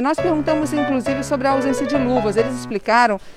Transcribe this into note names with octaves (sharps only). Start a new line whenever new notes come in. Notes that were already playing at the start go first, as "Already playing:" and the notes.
C#2 C#5 E5
C#5 E5
B2
D5 F#5
C#2 C#5 E5
B2 B4 D5
A4
B4
C#5
D5
C#2 C#5 E5
E5 G#5
B2 C#5 E5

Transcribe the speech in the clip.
Nós perguntamos inclusive sobre a ausência de luvas. Eles explicaram